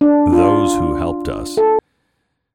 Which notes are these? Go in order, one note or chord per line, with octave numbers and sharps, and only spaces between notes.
D4
F4
A4